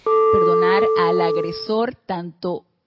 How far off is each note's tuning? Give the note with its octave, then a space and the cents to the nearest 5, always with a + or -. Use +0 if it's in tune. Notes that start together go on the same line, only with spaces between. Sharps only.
A4 +0 D6 +0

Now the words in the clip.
perdonar al agresor tanto